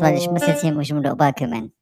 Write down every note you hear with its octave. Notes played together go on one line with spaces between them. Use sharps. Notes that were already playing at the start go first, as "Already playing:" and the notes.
Already playing: F3
D4